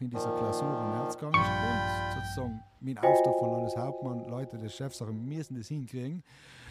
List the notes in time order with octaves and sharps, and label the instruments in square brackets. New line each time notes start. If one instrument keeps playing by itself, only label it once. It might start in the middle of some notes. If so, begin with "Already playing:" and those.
[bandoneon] A#2 D#3 F3
[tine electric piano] A#1 G2 [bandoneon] G3 F4 B5 [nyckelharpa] G5 [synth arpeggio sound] C#6
[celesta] F4 F#4 C5 D#5 G5 G#5